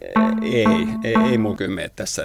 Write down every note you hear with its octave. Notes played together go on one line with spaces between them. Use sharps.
A3
A3
A3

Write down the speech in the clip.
Ei, ei, ei mun kyllä mene tässä.